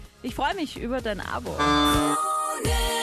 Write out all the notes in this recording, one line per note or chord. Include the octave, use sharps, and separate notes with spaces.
D3 D5